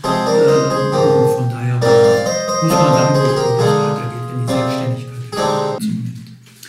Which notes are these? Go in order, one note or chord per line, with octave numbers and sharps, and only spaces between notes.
C3 F3 G#3 G#4 C5
A#4 D5
C5 D#5
G#4 C5
G#2 F3 A#3 G4
G#2 G3 C4 F4 A#4 D5
D5 F5
C5 D#5
C5 D#5
D3 F3 C4 F4 C5 D#5
C5 D#5
G#4 C5
G#4
G4 A#4
D3 G#3 D#4 F4 G#4
C3 G3 C4 F4
G#4
D3 G#3 C4 D#4 G4